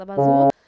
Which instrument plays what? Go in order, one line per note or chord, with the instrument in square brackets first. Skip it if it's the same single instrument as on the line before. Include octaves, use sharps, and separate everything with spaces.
[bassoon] C#3